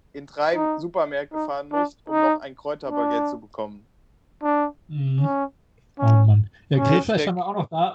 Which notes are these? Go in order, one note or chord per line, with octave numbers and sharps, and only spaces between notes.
D#4
D#4
D4
D#4
D4
D4
C#4
C#4
C#4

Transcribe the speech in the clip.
in drei Supermärkte fahren musst, um noch ein Kräuterbaguette zu bekommen. Mhm. Oh Mann. Ja, Grillfleisch haben wir auch noch da.